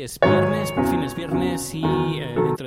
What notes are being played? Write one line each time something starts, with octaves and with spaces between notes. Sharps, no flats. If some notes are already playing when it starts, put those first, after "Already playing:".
G#2 D#3 F#3 C#5
E2 C#3 F#3
E2 C#3 F#3
E2 D#3 F#3
D#3 F#3 A4